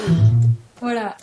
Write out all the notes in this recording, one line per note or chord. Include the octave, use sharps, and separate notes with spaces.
E3
A2
A#2